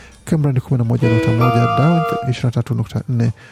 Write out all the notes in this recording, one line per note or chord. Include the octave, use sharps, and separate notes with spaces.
E4 B4
A#4 F5 D6 D#6